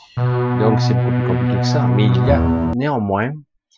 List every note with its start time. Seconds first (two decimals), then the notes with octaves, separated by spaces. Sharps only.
0.17 B2
2.25 E2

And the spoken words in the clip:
Donc c'est beaucoup plus compliqué que ça. Mais il y a néanmoins